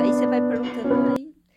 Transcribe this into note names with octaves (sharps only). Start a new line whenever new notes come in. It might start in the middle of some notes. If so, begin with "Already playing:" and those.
Already playing: B3 D4
C#4
B3